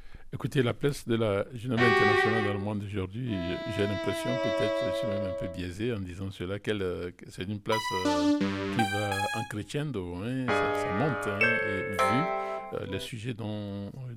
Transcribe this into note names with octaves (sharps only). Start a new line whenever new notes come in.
F#4 G4
E4
C#5
B5
D4
G2
G5
G#5
G2 G#4 D5 D#5 G#5
A4 C5 C#5 G6 E7
C3 G3 C4 E5
C3 B4